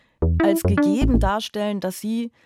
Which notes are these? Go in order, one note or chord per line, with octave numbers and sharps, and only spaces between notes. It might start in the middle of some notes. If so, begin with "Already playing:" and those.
E2
E4
F#2
D4
A1
A1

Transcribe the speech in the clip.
als gegeben darstellen, dass sie